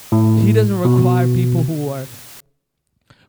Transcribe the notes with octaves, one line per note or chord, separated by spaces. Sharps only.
A2
B2